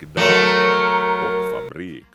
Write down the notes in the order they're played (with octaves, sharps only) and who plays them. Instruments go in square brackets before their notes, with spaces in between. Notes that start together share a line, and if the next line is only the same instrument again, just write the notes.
[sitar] F#3 A3 [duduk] A#4